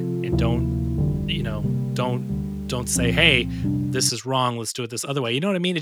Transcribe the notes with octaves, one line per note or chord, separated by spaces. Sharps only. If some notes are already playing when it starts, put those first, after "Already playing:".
Already playing: C3 F3 C4 F4 A4
D2 C3 F3 A#3 E4
G1 F2 D3 G3
C3 G3 A#3
D2 D3 G3
C2 A#2 F3 C4
F2 C3 G3 D4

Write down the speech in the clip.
and don't you know don't don't say hey this is wrong let's do it this other way you know what i mean it